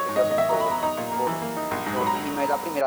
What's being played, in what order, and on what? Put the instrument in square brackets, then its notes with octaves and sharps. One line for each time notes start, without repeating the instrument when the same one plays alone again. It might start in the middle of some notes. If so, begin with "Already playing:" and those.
Already playing: [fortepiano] F#3 D#4 [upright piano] C#5
[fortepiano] G#2
[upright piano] D#5
[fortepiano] D#3
[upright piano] D#5
[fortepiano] D#3 [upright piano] E5
[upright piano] A#5
[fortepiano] F#3
[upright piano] B5
[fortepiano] B3 [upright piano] A#5
[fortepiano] D#4 [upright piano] A#5
[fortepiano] A#2
A#3
E3
A#3
D#4
A#1
G#2
[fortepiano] F#3 [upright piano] B5
[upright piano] A#5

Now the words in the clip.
que se asustó por, por y no es la primera